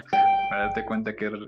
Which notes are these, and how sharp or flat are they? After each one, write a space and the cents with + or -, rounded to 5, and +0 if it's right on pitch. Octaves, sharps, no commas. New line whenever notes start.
G5 +0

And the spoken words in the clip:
para darte cuenta que,